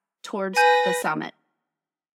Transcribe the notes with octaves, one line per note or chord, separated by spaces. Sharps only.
B4 G#5 G6 A#6